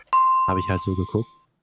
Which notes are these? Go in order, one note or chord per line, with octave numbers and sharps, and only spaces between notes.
C6